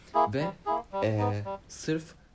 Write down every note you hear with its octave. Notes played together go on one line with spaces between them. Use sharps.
A#3 E4 G#4
G3
A#3 E4 G#4
G3
B3 D#4
G3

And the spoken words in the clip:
Ve e, sırf